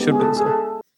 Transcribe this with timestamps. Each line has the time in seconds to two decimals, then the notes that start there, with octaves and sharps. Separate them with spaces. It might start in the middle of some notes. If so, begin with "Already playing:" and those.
Already playing: G#3 B3 D#4 G4
0.12 G#4
0.20 A4
0.37 G#4
0.46 A4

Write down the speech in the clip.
should be. So